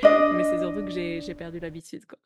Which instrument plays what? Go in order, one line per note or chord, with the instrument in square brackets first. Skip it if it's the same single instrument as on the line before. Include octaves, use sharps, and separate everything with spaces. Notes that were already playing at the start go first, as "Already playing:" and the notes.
[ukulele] D4 D#5